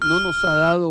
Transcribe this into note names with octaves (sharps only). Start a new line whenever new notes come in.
F6